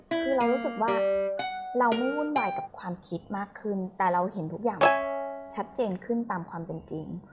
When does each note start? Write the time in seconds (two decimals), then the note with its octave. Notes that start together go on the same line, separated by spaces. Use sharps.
0.11 E4
0.40 A#3
0.88 G3
1.39 F#5
1.92 A#4
2.36 G5
4.81 C#4 E5 G#5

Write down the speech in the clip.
คือเรารู้สึกว่าเราไม่วุ่นวายกับความคิดมากขึ้น แต่เราเห็นทุกอย่างแบบชัดเจนขึ้นตามความเป็นจริง